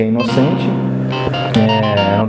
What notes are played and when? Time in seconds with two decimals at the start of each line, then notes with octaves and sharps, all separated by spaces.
0.20 C5
0.28 C2 C3 G3 C4 F4 A#4
1.12 G4 C5
1.33 C5 F5
1.54 D5 G5
1.69 F5 A#5
1.83 G5 C6
1.97 F3 C4 F4 F5 A#5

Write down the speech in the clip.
é inocente, é, não